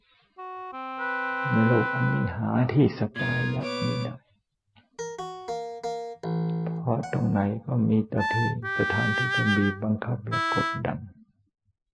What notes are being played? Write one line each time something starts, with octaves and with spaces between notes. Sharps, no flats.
F#4
C4
B4
A#2 B3 F4 A#4 G#6
B4 C#5 D6
A#4
F#4
A#3
A#3
A1
F#5
A5
G4
E4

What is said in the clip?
ในโลกอันนี้หาที่สัปปายะไม่ได้เพราะตรงไหนก็มีแต่ที่สถานที่จะบีบบังคับและกดดัน